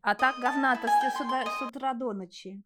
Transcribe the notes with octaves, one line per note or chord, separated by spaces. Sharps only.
D#5
A5
E4
G#5
G5
C6
C6
D#5